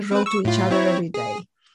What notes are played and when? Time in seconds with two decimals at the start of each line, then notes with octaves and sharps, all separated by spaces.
0.11 C4 B4
0.26 C#6 E6
0.45 A2 F4
0.71 C4 E4 C#5
1.14 G#4